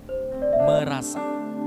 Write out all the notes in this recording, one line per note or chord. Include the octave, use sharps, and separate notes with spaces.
C5
D5
E5
D5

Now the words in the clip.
Merasa.